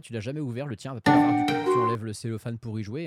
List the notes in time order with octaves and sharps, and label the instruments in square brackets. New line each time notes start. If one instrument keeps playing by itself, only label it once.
[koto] D4 [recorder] F#5 [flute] G5
[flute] A#4 [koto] G5
[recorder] F#4 [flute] C6